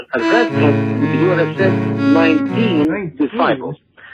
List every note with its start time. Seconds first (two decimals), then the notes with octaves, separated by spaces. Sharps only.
0.20 E4
0.52 A2 C#3
0.98 D#3
1.56 A2 C#3 F#3
1.95 C#4
2.49 B2 F#3